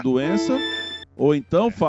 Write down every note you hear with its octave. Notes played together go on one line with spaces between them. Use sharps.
E4 A4
A6